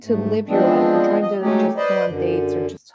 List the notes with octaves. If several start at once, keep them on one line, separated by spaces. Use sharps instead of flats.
G#2 A3
F3 G#3 B3 C4 D4
D#5
F#3 G#3 A3 C#4 D#4 G4
B4 C5 D5 D#5
F#2 D3